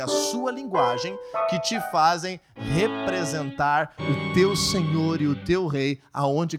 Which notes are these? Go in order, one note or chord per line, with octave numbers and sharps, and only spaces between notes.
D4 G4 G#4 D5
B4 C5 A5 B5 C6
C5 E5 A5 C#6 D#6
D#5 F#5 G5
A2 C#4
G2 D#3 F#3 G3 C#4 C#6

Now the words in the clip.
a sua linguagem que te fazem representar o teu Senhor e o teu Rei aonde